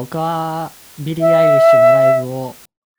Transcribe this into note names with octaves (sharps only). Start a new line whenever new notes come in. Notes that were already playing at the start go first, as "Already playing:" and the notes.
E5